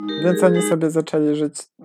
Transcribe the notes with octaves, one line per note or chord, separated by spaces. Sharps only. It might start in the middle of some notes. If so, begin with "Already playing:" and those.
Already playing: G#3 D#4
G4 A#4
G#4
G#3 D#4 G4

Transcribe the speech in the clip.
Więc oni sobie zaczęli żyć,